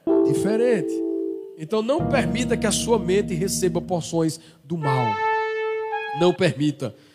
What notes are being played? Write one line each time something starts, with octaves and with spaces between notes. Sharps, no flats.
E4 G4 A4
C2 A#2 D#3 E3 A#3 D#5
A4
G#5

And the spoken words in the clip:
diferente. Então não permita que a sua mente receba porções do mal. Não permita.